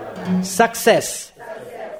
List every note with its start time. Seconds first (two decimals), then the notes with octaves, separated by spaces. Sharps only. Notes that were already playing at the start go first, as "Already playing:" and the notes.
0.16 G#3
0.25 F#3